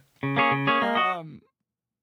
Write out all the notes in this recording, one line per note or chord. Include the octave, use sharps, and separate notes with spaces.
C#3
A#3 C#4 G#4 C#5
C#3
A#3 C#4 G#4 C#5
A#3
F#4 D#5